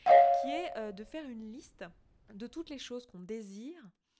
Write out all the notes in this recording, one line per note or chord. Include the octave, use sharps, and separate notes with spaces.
C#5 D#5 F5 F#5